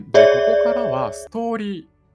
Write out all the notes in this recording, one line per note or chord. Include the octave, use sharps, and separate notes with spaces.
G#4 C#5 D5 E5